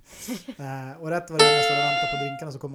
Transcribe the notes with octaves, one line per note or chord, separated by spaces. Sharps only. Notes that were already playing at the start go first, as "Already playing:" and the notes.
A4 F5